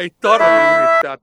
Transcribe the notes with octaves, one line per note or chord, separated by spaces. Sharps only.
B4
D5
A3 E4 E5